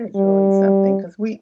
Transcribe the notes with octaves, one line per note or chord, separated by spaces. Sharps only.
G3